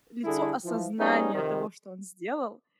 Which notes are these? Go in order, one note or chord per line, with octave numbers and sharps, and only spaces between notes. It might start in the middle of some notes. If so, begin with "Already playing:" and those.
D3 G3 E4 G#4 A4
E3 F3
G3 B3 C#4 D#4 G#4
F2 C3 D#3